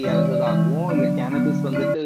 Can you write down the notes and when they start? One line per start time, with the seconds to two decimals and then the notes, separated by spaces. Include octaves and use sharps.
0.03 C#3 E3 G#3 C#4 E4 D5
0.14 C#5
0.25 D5
0.46 C#3 E3 G#3 C#4 E4
0.89 D3 F#3 B3 D4 D5
1.31 D3 F#3 B3 D4
1.73 D3 A3 C#4 E4 D5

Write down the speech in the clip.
இறந்ததாகவும் இல்ல கேனபிஸ் வந்துட்டு